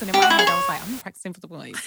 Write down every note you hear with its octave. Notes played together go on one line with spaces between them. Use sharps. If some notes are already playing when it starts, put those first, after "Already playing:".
G4
F#4
E4
G#4
C#5